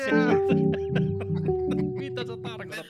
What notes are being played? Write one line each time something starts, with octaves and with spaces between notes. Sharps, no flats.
F3 A3 D4 A4
F#2 G4
D#3 F#3 A3 C#4
E2
C3 D#3 F#3
G2
D#3 F#3
D#2 F#4
C#3 F#3 A3 D4
B2